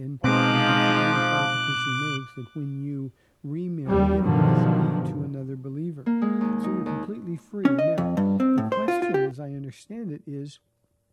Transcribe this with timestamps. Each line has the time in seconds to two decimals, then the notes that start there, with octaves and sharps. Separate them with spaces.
0.24 B2 F3 G#3 C4 D#4 D6 F#6
3.87 D#2 G3
4.24 G2 B2 D3 D#3 F3 F#3
6.06 A#3
6.22 G#3
6.41 D#2
6.63 D#4
6.86 D#2
7.65 C#4
7.79 D#5
7.98 F2
8.17 G2
8.40 C4
8.58 A2
8.72 C5
8.88 F4
9.02 F4
9.14 G4